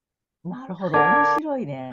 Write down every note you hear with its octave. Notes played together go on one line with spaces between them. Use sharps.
D3 A#4 A5 D6 G#6